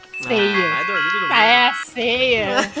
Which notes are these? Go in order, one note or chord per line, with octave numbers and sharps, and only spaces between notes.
E7
F#6 G6 B6 D7 D#7 G7
C#6 F#6 G#6 B6 C7 D#7
F6 G#6 B6 F#7 G7
C#6 F#6 G#6 B6 C#7 G7
E6